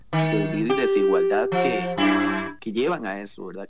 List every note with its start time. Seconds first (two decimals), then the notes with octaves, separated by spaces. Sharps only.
0.13 D#3
0.70 G4
1.52 F3
1.98 F#2 E4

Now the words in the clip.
de olvido y desigualdad que, que llevan a eso, ¿verdad?